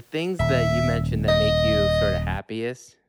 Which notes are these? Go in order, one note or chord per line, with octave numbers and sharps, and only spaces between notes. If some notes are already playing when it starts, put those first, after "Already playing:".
D#1 E5
D#5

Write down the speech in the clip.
things that you mentioned that make you sort of happiest